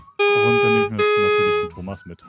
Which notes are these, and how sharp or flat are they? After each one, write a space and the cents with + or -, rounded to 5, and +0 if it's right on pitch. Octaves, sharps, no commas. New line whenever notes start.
G#4 -30
G#4 +15